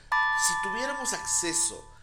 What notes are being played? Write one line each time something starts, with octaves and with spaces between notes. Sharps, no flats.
A5 B5 D6 A6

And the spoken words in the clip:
Si tuviéramos acceso